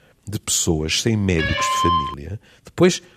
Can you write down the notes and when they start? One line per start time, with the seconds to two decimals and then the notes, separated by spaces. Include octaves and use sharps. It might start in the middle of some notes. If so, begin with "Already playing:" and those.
1.40 C#5
1.49 D5
1.57 C6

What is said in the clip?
de pessoas sem médicos de família, depois,